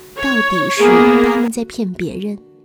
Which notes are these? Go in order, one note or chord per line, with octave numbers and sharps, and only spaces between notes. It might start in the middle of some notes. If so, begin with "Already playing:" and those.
C#5
A#3 B3 G#4 A#4